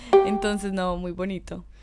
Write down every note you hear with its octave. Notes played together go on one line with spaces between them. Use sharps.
G4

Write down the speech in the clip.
entonces no, muy bonito.